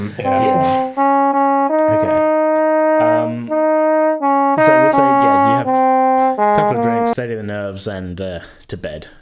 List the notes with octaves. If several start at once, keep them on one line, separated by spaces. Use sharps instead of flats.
C4
C#4
C#4
D#4
D#4
D#4
C#4
D#4
C#4
C4
G#3
A#3